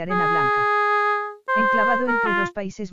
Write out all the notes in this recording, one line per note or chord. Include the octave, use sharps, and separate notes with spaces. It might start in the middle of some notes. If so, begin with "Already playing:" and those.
G#4
C5
A#4
F4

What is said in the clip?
arena blanca. Enclavado entre dos países